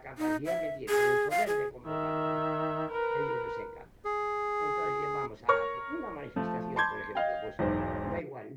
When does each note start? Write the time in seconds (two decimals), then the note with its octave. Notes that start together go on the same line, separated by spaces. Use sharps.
0.18 D#4
0.46 E5
0.89 G#4
1.30 F5
1.47 G#4
1.85 D#3 E5
2.91 A#4 B4
4.05 G#4
5.49 A#4 C#5 C#6 F6
6.36 F3 A3
6.76 A5 B5 C6 D6 G6 G#6
7.15 D#5 F5 G5
7.59 E1 B1 G#2 C5